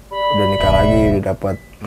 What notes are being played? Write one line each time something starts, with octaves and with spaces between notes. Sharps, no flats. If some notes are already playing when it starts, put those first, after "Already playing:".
G3 B5
D#1 B1 E5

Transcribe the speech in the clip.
udah nikah lagi udah dapat